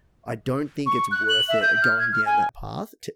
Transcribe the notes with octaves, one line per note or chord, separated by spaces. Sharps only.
C#6
F#6
F#7
E5
G6
F6
G#6
F6
G#5